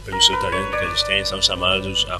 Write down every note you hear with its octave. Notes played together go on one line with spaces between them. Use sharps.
A#4
B4
C#5
D5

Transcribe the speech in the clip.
pelo seu talento que eles têm, são chamados a